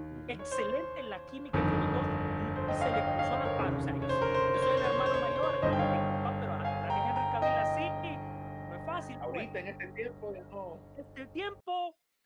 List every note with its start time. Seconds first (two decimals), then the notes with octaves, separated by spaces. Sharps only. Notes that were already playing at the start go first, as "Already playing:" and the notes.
Already playing: D#2 D#3
0.39 C#5
0.51 C5
1.53 G1 F2 D#3
2.56 C5
2.68 D#5 G5
2.81 C#5 F5
2.89 G5
2.94 C#5 F5
3.07 D#5 G5
3.19 C#5 F5
3.33 C5
3.45 A#4 C#5
3.58 F1 D#2 C#3
4.02 C#5
4.09 C5
4.22 A#4
4.34 C5
4.48 C5
4.54 C#5
4.62 C5
4.70 C#5
4.77 C5
4.84 C#5
4.92 C5
4.98 C#5
5.06 C5
5.14 C#5
5.20 C5
5.28 C#5
5.36 C5
5.43 C#5
5.50 C5
5.62 G1 G2 D#3 C5 D#5
5.73 G5
5.79 C#5 F5
6.64 F5 G#5
6.90 G5 A#5
7.15 G5 A#5
7.42 D#5 G5